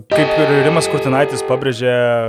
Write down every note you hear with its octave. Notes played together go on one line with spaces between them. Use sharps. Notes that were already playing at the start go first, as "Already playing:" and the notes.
G4 A4 D#5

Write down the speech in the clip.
kaip ir Rimas Kurtinaitis pabrėžė,